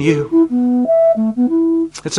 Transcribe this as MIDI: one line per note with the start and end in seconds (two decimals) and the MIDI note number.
0.03 0.22 69
0.31 0.42 64
0.49 0.84 59
0.86 1.11 76
1.16 1.30 57
1.36 1.46 59
1.49 1.82 64